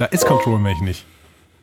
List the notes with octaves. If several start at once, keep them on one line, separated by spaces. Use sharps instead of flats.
D#5
C5
A#5